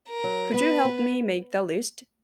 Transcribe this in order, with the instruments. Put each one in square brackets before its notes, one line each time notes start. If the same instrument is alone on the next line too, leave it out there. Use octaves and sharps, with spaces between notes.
[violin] A#4
[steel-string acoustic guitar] F#3
[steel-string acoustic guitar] B3 [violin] B4
[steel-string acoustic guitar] B3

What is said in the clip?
Could you help me make the list?